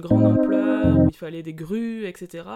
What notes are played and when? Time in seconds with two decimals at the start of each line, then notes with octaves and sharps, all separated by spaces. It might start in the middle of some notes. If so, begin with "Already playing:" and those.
0.10 A2 C4 D#4
0.83 F2 C3 D#3